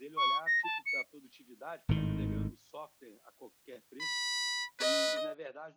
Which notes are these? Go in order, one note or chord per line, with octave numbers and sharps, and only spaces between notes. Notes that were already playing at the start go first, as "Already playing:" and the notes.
C#6
A#6
A5
C#7
G#1 A2 D#3
B5
B4 D#5